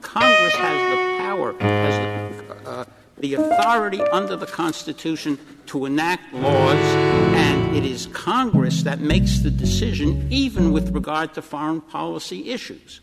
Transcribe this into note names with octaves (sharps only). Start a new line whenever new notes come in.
D#5
F#4
G#2
D#4
F5
D5
G#2 D3 D#3 G#3 E4 F#4
A#1 F2 A2
C#3 E3 G#3 C4
A#1 C3 G3
F#1 F#2
C#2 C#3
A1 A2 F#3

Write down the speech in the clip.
Congress has the power, has the, uh, the authority under the Constitution to enact laws and it is Congress that makes the decision, even with regard to foreign policy issues.